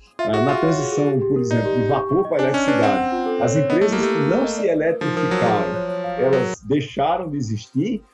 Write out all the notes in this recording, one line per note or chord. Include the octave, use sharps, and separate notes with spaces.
F4 E5
F#4 G#4
F4 E5
C#5
G#4
G#4
G4
G4
A#4
D#4 D5
G4
G4
C#6
C#6
D#5
D4 G#5
C#4 D#5
D4 B4
C4 F#5
F#5
F4
A4
C#5
C#5
B3 D#5
A3
E4
A#3
A3 G4
A#4
A#4
D#5
D5
A#4
A#4
F3 D#4
F3 A#4
F#3 A#4
F3 G#4
C#5
C#5
C#5
F5
G#4
F#3 A#4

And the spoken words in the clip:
ah, na transição, por exemplo, de vapor para eletricidade, as empresas que não se eletrificaram, elas deixaram de existir.